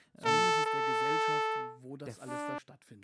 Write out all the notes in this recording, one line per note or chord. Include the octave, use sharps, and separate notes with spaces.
A4
A4
D4